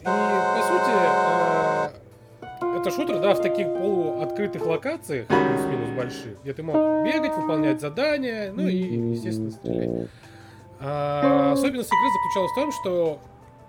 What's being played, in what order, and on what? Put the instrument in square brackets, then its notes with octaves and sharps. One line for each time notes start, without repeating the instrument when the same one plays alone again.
[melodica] F#3 G#3 C5 F#5
[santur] F#5
F4
D#5
F5
G5
A4
[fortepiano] C#2 D#3 G3 C#4 F#4 B5
[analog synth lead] D#4
[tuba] F#3
A#2
A2
A#1
[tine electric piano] C#4 C5 C#5
A#5 B5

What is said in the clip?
И, по сути, э, это шутер, да, в таких полуоткрытых локациях, плюс-минус больших, где ты мог бегать, выполнять задания, ну и, естественно, стрелять. А, особенность игры заключалась в том, что